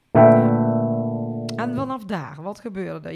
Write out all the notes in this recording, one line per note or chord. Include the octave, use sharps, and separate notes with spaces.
A#2 D3 A3 B4 E5 G5